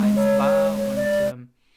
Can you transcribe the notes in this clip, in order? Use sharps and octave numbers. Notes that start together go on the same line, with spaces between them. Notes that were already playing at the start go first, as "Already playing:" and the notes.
Already playing: G#3
C#5
C#5
D5